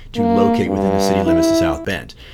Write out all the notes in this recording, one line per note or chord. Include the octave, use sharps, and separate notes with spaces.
A#3
G2
E4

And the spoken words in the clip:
to locate within the city limits of South Bend.